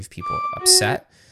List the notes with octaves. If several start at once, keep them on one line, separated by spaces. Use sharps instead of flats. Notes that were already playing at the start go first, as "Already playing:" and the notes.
D6
F#4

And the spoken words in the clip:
of people upset,